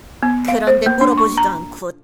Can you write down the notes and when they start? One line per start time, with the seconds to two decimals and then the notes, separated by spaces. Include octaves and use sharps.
0.23 B3
0.48 F5
0.67 C5
0.86 A#3
1.01 D4
1.18 C#6
1.37 A#5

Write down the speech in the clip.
그런데 물어보지도 않고